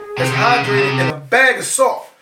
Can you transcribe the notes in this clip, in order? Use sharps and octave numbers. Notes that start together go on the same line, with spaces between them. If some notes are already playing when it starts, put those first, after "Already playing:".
Already playing: G#4
C3
C3
C#3
C3 G#4
C#3
C3